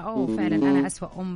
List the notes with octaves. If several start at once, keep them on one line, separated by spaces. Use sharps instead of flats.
C3
A2
G#2
G#2
C#3